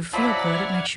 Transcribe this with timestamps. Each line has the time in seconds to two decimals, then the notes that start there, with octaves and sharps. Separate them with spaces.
0.13 F3 F#3 E4 D5 F#5 A#5 A6 B6
0.46 E5 F6 G#6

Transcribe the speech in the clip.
feel good, it makes